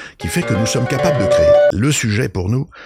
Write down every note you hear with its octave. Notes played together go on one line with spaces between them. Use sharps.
G#4
A#2
C4
C5
F#4
D3
B2
D5
F#5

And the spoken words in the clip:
qui fait que nous sommes capables de créer. Le sujet pour nous,